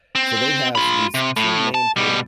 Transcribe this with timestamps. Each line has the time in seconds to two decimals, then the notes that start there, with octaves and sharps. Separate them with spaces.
0.15 C4
0.75 F4 B5
1.14 C3
1.37 A2
1.74 A5
1.96 B2 G3